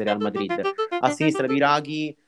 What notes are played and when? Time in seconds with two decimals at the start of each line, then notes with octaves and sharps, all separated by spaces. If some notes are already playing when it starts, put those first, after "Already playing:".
0.07 C5
0.21 A4
0.36 G4
0.50 F4
0.64 G4
0.78 A4
0.92 F4
1.07 D4
1.21 D#4
1.35 G4
1.49 A4